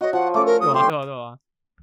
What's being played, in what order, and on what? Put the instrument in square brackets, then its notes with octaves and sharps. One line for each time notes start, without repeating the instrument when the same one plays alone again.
[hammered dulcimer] F#4 C#5 [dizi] D#5
[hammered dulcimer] F3 [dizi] F#5
[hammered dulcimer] A3 C#4 [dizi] D6
[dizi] A#4
D#6
[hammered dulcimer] G4 G5 [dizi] C6